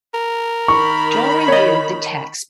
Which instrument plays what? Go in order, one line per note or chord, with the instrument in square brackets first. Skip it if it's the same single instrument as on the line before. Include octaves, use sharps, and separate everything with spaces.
[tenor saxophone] A#4
[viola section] D#3 B5 [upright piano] C#6
[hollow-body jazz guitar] C#5 D#5